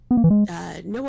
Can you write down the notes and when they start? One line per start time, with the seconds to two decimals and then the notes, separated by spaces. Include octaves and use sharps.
0.11 B3
0.17 A#3
0.24 E3
0.30 G#3